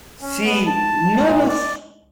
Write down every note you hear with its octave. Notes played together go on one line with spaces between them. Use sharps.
C#4
B3
A5
A#2
D5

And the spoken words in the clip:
Si no nos